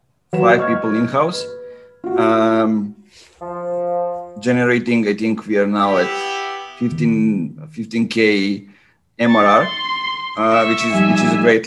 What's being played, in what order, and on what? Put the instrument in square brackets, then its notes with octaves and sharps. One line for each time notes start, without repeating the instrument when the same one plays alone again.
[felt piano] F#3 B4 E7
D#5 C#6 F6 G#6
B4
F4 F#4
[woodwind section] F3
[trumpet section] B3 E4 G4
[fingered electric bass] D#3
[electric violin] C#6 A6
C6
E5 C#6
[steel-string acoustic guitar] F3 G3 D#4 [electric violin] E5 G#5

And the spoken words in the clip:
five people in house. Um, generating, I think we are now at 15 15k MRR, uh, which is which is great.